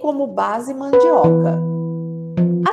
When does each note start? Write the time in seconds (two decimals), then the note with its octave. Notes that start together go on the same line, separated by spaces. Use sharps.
0.93 B4
1.24 E3
2.37 F3